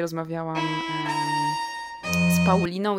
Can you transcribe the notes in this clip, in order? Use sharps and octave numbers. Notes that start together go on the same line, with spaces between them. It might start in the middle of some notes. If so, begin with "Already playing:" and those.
E4
A#5
F2 D#5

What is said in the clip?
rozmawiałam z Pauliną